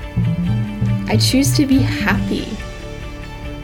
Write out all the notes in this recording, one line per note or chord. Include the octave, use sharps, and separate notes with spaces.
A#2 F3
E3
F3
A#2 G#3
A#2 G3
A2
B2
A2 C#4
D4
G#3
A2 G3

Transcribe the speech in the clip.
I choose to be happy.